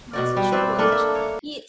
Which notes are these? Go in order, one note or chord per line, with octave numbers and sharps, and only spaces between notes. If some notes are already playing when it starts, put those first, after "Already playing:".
B2 F#4 D5
G3
C4 B4 D5 E5
A#3 D4 A4 B4
E5
C#5